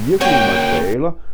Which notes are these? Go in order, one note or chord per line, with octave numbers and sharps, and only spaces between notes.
A#3 C#4 F#4 C#5 G5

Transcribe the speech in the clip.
virkelige materialer,